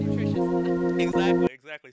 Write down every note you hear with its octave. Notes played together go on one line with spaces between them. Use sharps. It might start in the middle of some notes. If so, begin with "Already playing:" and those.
Already playing: G#2 D#3 G#3 C#4
F3 C4 F4 A#4
F3 C4 F4 A#4